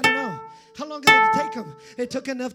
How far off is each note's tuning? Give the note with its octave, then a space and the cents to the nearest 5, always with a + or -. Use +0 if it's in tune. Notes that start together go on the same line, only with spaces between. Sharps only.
A4 +20
A4 +0